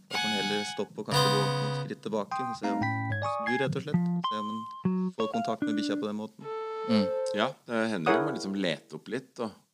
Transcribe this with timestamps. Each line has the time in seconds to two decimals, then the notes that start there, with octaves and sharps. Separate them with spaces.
0.11 F#5 G#5
1.12 C#3 B3 C5
2.31 G5 C6 D#6
2.63 A3 C4 D#4 F5 A#5
2.81 A2 C#4 G5 B5 B6
3.10 G#2 C#5 G#6
3.22 D5 G#5 C#6 D#6
3.46 G#5 G#6 C7
3.94 F3
4.24 C6
4.85 F#3
5.20 C#5
5.34 F5
5.62 D4
6.43 A4
6.88 C5
8.06 E4 G#4 A#4 C#5 F#5 D#6